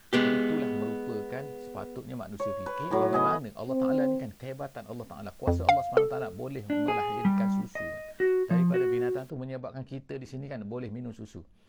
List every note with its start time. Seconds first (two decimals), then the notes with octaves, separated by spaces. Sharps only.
0.13 G#3 B3 G4
2.40 C#5
2.66 B4
2.91 A2 F#3
3.13 B3 G#4 D#5
3.69 C4
5.47 F2
5.69 F5
5.97 A4
6.70 D4
6.88 G#4
7.25 G3
7.75 D#5
8.20 F#4
8.51 F3
8.74 F#4